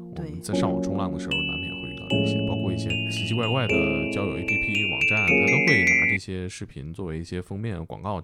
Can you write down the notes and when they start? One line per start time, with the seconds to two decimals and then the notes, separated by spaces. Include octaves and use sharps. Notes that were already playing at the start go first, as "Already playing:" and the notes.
Already playing: F3 A#3
0.52 F#3 A#3 C#4 F4
1.31 E7 F#7
2.10 A2 F3 G#3 C#4 E4 E7 F#7
2.90 D#7 F7
3.17 E7 F#7
3.43 D#7 F7
3.69 G#3 C4 E4 A4 C#5 D7 E7
4.48 D7 E7
4.75 D#7 F7
5.01 D7 E7
5.17 D7
5.28 F#3 A#3 C#4 F4 G#4 C#7 D#7
5.47 C7 D7
5.67 B6 C#7
5.87 C7 D7